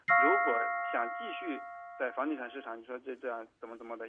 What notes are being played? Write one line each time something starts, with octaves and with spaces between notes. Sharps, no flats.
F5 C#6 E6 F6 A#6 C7